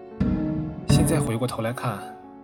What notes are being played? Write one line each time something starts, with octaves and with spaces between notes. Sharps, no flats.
D#3
D3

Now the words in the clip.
现在回过头来看，